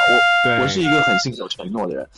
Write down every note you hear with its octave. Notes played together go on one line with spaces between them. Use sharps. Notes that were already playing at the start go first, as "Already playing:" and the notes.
Already playing: F5
F5